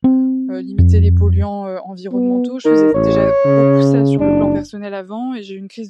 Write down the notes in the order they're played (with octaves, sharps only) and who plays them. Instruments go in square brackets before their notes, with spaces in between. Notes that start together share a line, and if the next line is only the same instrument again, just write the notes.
[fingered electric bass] C4
F2
[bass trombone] B3
[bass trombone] D#4 [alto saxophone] A#4
[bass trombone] A1 [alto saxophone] C#5
[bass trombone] C#3
[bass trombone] F#1 [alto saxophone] D4